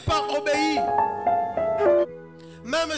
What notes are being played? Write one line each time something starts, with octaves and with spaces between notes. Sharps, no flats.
G#4 G#5
G#5
F5
G#5
A5
F5
E5
G#4
F4 D5